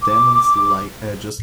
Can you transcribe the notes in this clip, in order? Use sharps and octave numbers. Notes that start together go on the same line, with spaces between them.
D6